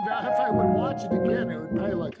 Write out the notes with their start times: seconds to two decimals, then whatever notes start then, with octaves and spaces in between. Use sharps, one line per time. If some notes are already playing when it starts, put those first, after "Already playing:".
Already playing: G#5
0.11 F#5
0.26 D#5
0.31 F5
0.50 A#1 G#2 D#3 F#3 D#5
0.59 F5
0.67 D#5
0.81 C#5
1.11 C2 A#2 F#3 A#3 C5
1.71 C2 A#2 F3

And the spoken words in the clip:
now, if I would watch it again, it would probably like,